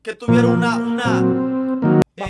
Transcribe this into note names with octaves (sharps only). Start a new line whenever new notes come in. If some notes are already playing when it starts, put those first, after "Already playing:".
A#2 F3 A#3
A#3
A#2 F#3 C4
D#3 F#3 A#3